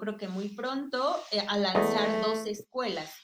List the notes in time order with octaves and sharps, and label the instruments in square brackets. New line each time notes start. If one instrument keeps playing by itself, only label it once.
[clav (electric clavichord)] E2 D#5 [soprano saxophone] A3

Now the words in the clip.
creo que muy pronto, eh, a lanzar dos escuelas.